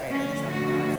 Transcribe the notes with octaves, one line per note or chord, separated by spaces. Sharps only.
D2 D3 F3 C#4
F#4